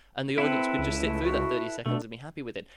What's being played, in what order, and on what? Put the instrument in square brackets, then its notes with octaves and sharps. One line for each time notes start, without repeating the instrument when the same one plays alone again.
[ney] C4 [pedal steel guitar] E4 A4 B4
[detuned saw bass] C#2
[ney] A3
F#4
[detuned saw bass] B2 [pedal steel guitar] A3 [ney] D4